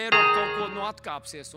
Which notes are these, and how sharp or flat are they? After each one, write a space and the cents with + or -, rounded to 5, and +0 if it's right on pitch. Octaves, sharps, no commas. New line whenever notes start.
D#3 +0 G#4 +0 A#5 -25